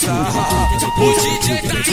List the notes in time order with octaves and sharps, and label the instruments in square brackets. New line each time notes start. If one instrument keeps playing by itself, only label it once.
[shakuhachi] A#5
[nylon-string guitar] G#4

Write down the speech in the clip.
tá. O DJ tá